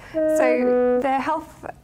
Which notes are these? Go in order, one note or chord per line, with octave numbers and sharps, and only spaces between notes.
D#4
B3